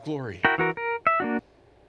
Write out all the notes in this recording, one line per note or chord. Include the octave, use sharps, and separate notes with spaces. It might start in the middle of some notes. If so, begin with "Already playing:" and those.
E4 F#4 A#4 G5
E3 F#4 A#4
A#4
E5
A#3 D4 F#4